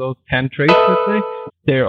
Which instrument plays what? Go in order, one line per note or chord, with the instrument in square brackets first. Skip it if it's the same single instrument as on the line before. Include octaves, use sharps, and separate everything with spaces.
[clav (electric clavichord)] A4 B4 D#5 E5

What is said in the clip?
those ten traits, let's say, they're